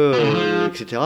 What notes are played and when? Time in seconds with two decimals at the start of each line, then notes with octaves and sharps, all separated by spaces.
0.13 B3
0.18 D3
0.24 C#3
0.29 D3
0.34 F3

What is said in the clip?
etc.